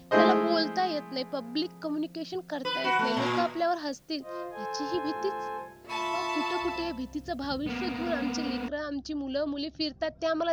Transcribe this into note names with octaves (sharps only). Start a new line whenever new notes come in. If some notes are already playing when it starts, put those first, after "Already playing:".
G#3 A3 E4 G#4 C5 D#5
B4
F#4
A3
A#2
F4 C5 D#5
A4 C5 G#5
F4 E5 A5 B5 C#6
A#3 B3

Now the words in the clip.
त्याला बोलता येत नाही पब्लिक कम्युनिकेशन करता येत नाही. लोक आपल्यावर हसतील याची ही भीतीच अहो कुठं कुठे हे भीतीचं भाविश्व घेऊन आमचे लेकरं आमची मुलं मुली फिरतात ते आम्हाला